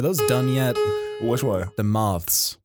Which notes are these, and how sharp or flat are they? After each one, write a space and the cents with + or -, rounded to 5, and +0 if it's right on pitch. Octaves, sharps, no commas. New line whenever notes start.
G#4 +15
G#4 +20